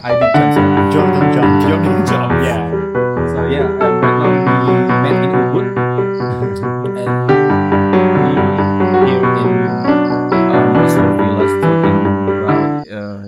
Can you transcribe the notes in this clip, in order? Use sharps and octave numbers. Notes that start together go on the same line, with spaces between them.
D5
E5
D3 F#5
G2
G2
F#3
D3
G2
G2
F#3
B2
E2
E2
G3
B2 B4
E2
E2
G3
F#3 A4
B2
F#3
B2
F#3
B2
F#3
B2
G3
B2
G3
B2
G3
B2
G3
B2
D3 G4
G2
G2
F#3
D3
G2
G2
F#3
F#4
F#3 G4
B2
F#3
B2
C#4
F#3 D4
B2 D4
F#3 E4
B2 D4
E3 D4
G2
G2
G3
E3
G2
G2
G3
D3 E4